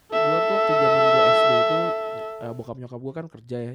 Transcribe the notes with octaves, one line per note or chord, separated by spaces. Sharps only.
A4 E5